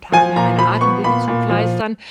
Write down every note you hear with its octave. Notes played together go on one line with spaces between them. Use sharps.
F3 G#5
A#2 A#5
F3 B5
B3 C#6
A#2 B5
A#2
F3